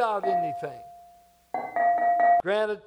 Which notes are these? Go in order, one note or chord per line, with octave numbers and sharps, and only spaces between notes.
F5
F#5
F5
F5
F5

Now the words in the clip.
out anything? Granted